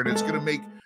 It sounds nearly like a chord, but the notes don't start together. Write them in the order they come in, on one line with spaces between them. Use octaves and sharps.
A3 G#3 A4 B3